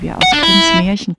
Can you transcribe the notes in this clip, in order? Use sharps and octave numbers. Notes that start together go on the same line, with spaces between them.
F#5
D4
E4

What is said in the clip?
wir aus Grimms Märchen